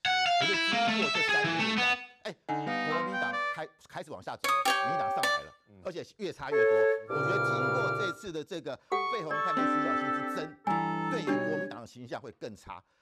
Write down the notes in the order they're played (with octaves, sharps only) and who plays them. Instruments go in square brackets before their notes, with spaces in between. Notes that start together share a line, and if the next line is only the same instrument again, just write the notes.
[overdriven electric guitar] F#5
F5
E4
E4
A#3
A3
E5
A4
G#4
E3
A3
B3
[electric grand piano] D3 D#4 [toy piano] F#5 G#5
[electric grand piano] G3 B3 F5 [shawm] D#4
[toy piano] B4 C6 E6
[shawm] G5
D5
[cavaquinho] C#5 D#6
G4 C#5 G5
D5
[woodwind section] A4 C#5
C2 G2 A#2 C#3 D6 F6
[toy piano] G4 A4 F#5 [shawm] C#6
[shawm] A4 [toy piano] D5 [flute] C#6
[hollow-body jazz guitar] C4 D4 [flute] G4
[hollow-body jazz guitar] G2 E3 [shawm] A4 [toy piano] G#5 [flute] A#5
[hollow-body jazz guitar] B2 G3 D#4 [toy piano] D4 G4 [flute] C#5